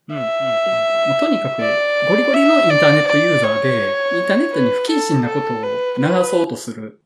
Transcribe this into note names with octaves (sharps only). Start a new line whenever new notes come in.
E5
D5
E5
D5
D5
C#5
B4
A4
A4
B4
B4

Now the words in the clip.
うんうんうん。うんもうとにかく、ゴリゴリのインターネットユーザーで、インターネットに不謹慎なことを流そうとする。